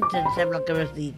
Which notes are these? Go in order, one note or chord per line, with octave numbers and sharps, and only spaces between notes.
D6
G5
B5
C5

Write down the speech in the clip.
No, em sembla que m'has dit.